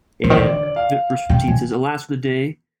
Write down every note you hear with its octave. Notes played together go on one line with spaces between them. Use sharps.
D3 C5
D#3
D3 D5
D5
D5
F5
C3 G5
C3 G#5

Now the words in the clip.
And verse 15 says, Alas for the day,